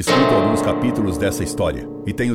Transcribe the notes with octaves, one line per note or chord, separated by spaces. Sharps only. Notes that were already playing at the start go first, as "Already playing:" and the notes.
A#2 D3 F#3 G#3 A3 C4